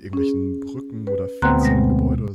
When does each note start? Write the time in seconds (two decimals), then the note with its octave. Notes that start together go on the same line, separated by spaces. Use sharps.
0.13 C#4 G#4
1.07 B4
1.42 D2 B3 C4 A#5 C6 F#6
1.62 B2 G#3 A#6